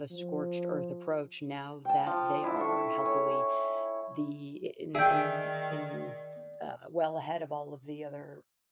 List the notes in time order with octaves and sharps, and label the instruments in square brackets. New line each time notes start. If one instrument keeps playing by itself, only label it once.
[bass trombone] F3
[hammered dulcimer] G5 A5
F3
D4 E4
A4 E5 C#6
C#5 G#5
[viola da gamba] D#3 [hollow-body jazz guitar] G#4 [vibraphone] D5 [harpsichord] E5 G5